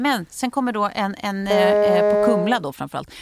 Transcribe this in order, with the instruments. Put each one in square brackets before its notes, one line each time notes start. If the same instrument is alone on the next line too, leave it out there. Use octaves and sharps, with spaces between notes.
[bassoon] G#3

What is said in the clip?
Men sen kommer då en, en eh, eh, på Kumla då framförallt.